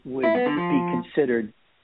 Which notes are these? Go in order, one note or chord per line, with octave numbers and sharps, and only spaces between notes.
E4
B3
D3
F3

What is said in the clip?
would be considered